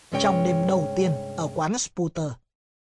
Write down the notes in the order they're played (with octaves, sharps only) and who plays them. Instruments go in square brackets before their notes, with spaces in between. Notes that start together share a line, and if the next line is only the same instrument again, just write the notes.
[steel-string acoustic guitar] G2 C3 G#3 C#4 C#5 G5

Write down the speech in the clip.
trong đêm đầu tiên ở quán Spooter.